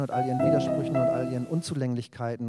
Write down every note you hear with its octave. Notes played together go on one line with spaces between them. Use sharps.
F#5
C2 C3 E3 C4 E5
D#5
E5